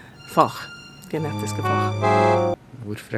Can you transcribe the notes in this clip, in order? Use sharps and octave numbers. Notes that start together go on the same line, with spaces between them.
F6
G#2 A5 D6
F#3 F#4
F#3 C4 D#4 F4 G#4 C5 E5